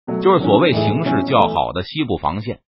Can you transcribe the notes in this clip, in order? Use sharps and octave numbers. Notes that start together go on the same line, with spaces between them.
B2 F#3 A3
D#3 F#3 C#4
A2 E3 A3 E4 G#4
B2 F#3 C#4 E4
E3 A3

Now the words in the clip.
就是所谓形势较好的西部防线。